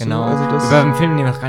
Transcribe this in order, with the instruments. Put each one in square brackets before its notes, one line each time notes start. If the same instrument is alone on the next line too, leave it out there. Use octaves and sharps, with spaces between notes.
[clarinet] A#3 [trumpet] G#4 [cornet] B4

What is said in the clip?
Genau. so. Also das, Über einen Film, den wir noch gar